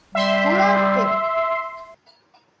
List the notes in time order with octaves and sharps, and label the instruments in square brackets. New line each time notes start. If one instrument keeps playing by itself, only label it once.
[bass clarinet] G3 [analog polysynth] E5 C6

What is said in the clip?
curarte.